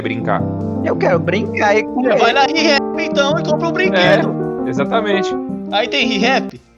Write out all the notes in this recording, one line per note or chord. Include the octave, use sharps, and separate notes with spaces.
C4
E3
G2
A3
C4
E3
G2
A3
A#4
D4
A3
G4
A#4
D4
A3
G4
D#4
G3
D#3
A#3
D#4
G3
D#3
A#3
F#4
C4
G3
D#4
F#4
C4
G3
D#4
G#4
C4
G3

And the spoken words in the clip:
brincar? Eu quero brincar e Você comer. vai na ReHap então e compra um brinquedo. Exatamente. Aí tem ReHap?